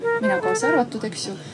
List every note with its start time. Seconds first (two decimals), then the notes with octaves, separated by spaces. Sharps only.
0.02 A#4
0.22 C5
0.41 A4
0.61 A#4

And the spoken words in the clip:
mina kaasa arvatud, eks ju.